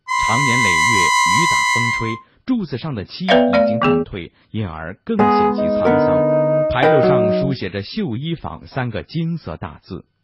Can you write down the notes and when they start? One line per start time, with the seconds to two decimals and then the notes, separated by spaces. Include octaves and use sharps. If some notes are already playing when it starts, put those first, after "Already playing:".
0.09 B5 C6
3.29 B3 B4 C#5 D5 E5 F5
3.53 A3 D5 F5
3.82 E3 B3 G#4
5.19 G#3 B3 G#4
5.58 D#4
5.85 D3 B3 A#4
6.83 D#4 A#4 B4 G5
7.03 F#3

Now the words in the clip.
常年累月雨打风吹，柱子上的漆已经淡褪，因而更显其沧桑。牌楼上书写着“绣衣坊”三个金色大字。